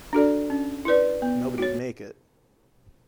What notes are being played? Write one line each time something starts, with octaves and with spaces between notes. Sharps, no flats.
D4 F#4 A4 D5
C#4
E4 B4 D5
B3
F#4 C#5